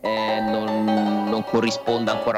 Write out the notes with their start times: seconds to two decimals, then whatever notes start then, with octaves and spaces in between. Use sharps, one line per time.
0.05 B5
0.17 A5
0.28 F#3 G5
0.48 C#4
0.67 F#3 A5
0.88 C#4 G5
0.97 F#5
1.06 G3 G5
1.27 C#4
1.47 G3
1.67 C#4
1.87 E3 F#5
2.07 A3 C#4 D5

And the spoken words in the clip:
eh, non, non corrisponda ancora